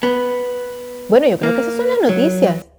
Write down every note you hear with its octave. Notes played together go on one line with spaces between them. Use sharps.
B3
A#3
F#3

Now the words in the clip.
Bueno, yo creo que esas son las noticias.